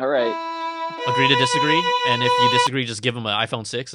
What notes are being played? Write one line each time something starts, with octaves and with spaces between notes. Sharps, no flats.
E4
B4
B4